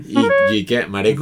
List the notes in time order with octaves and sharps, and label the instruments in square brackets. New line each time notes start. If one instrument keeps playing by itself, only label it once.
[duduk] C#4
A#4
C#5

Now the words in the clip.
Y, y qué, marico.